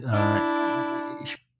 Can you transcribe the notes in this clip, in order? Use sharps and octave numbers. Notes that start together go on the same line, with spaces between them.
D4 E4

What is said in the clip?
äh, ich